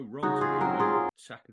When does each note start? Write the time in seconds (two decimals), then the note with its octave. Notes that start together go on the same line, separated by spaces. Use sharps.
0.23 C#3 D#4 F#4
0.41 F4 G#4
0.61 F#3 C4 F#4 A#4
0.79 F4 G#4